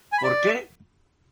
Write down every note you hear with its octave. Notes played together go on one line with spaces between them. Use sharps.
G#5
B5
D5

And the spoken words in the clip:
¿Por qué?